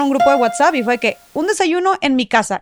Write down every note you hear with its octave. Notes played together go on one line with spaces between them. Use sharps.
F5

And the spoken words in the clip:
a un grupo de WhatsApp y fue que un desayuno en mi casa.